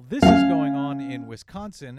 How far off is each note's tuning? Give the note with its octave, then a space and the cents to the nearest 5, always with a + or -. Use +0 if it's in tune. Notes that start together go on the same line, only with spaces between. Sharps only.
C#4 -5 F5 +0